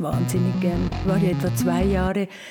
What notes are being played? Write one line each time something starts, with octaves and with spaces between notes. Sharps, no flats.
B2
B2
F#3
G1
F1
E3
C#3
A#2
B3
C#2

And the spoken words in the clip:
wahnsinnig gern. Ich war ja etwa zwei Jahre